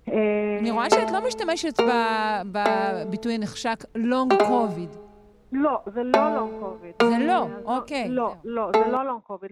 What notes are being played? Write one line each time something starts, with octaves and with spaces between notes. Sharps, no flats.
A3 A4
A#3 A#4
A3 A4
G4
G#3 G#4
A3 A4
A#3 A#4
A3 A4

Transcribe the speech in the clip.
אני רואה שאת לא משתמשת בביטוי הנחשק long covid. לא, זה לא לונג קוביד. זה לא, אה, אז אוקיי, לא. לא, זה לא לונג קוביד.